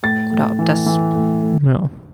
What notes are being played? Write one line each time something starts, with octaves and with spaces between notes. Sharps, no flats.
A2 A6
A2
E3
E3
A2
A2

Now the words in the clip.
Oder ob das Ja.